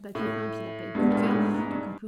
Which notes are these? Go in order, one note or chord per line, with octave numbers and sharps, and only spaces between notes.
A2
G2 G#3 B3 D4 G4 B4
A#2
A2
G#2
G#2
G2